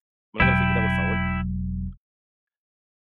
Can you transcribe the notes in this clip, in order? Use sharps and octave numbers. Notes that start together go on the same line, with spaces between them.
E1 F#3 E4 G5